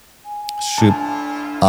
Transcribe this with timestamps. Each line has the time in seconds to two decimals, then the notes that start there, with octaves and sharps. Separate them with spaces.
0.25 G#5
0.78 A2 D4 E4 F4 A5